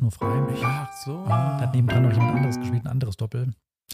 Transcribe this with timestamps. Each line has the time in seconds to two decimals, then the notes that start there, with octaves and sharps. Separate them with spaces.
0.21 C#2 A#3 C4 B5 C#6
0.62 G5 D6 C#7 D7
1.30 E5 F5 G#5 D6
1.88 C2 A#2 E5 G6 C7 F7
2.18 G2 A#2 F5 B5 D7
2.33 B2 G5 C#7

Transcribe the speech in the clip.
nur frei. Ach so. Ah. Da hat nebendran noch jemand anderes gespielt, ein anderes Doppel.